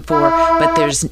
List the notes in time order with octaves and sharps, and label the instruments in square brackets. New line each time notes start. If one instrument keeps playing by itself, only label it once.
[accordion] E4